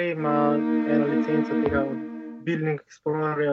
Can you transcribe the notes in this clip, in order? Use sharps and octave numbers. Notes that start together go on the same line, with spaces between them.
A#3 D#4